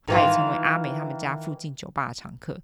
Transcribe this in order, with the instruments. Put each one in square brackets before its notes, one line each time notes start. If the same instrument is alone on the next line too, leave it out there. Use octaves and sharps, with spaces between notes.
[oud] D#3 E3 F4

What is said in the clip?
他也成为阿美他们家附近酒吧的常客。